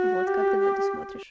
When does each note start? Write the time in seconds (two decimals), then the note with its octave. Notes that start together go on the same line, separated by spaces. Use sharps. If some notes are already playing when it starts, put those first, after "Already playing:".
Already playing: F#4
0.27 G4